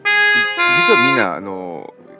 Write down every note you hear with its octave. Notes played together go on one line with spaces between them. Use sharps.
G#4
F4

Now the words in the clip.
実はみんなあの